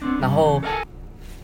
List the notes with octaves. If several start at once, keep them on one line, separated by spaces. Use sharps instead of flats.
B3 C4 D4
G2 C#3 G3
E2 C#3
A4 A#4 D5 F#5 G#5 A5